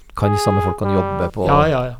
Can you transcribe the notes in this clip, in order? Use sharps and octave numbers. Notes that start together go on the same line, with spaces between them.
G#4
G3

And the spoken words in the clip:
kan de samme folkene jobbe på Ja, ja.